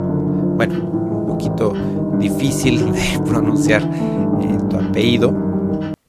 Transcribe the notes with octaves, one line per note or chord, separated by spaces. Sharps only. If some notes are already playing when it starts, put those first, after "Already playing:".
Already playing: F#1 F#2 F3
D3
F#2
F3
E3
A2
A2
G#3
A1
A1
G3
G1
D#3
G2
G3
G1
G#1
F#3
F#3
D3
D3
D3
E3
E3
A3
G2
A1
G2
F#2
F#2
D#3
G3
F#2
G3
D#3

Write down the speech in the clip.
Bueno, un poquito difícil de pronunciar eh, tu apellido.